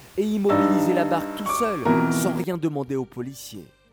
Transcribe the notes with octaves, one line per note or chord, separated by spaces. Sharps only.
G2 D4 D#4 E6
C#6 D6
F2 B2 E3 A#4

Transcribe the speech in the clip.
et immobiliser la barque tout seul sans rien demander aux policiers.